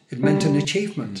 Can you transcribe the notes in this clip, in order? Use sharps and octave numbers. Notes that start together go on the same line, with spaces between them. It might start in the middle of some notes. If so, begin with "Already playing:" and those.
G3
G3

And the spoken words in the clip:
It meant an achievement.